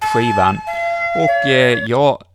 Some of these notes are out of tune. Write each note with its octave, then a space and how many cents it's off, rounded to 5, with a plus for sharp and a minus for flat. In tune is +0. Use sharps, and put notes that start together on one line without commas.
A5 -40
F5 -40
C#5 +40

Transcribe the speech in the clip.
skivan. Och eh, ja,